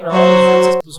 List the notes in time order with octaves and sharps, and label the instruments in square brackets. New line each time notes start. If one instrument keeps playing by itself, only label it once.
[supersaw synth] F#3 [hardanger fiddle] F#4 C5